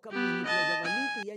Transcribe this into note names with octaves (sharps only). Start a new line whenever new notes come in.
B3 G4
D#5 A5
G#5